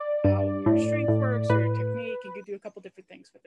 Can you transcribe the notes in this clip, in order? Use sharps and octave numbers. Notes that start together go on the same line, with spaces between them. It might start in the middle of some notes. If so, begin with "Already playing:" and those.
Already playing: D5
G2
A2
A2
A2 B4